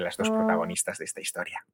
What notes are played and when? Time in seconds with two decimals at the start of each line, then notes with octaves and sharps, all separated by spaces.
0.20 A3